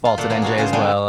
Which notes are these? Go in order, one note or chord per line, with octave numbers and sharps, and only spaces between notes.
F4
A#2 A3 D5 F#5
A#3 B3 E4
D4 F4 F#4 G#4
C#3 F4 G#4 C5
D3 G3 G#3 B3 C4 D4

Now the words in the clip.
vaulted NJ as well.